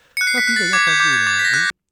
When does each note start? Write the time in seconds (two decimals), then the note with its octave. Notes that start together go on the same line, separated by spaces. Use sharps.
0.17 F#6 C#7
0.27 C7
0.38 B6
0.47 F#6
0.56 A6
0.73 D6 G#6
0.87 G6
1.00 D6 G6
1.13 G#6
1.27 D6 A6
1.39 B6
1.45 A#6
1.54 F#6